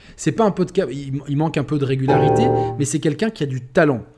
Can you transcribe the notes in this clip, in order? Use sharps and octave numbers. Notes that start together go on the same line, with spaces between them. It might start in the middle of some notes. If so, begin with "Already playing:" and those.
D2 G2 A#2 D#3 G4 G5 G#5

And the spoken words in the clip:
C'est pas un podcast. Il, manque un peu de régularité, mais c'est quelqu'un qui a du talent.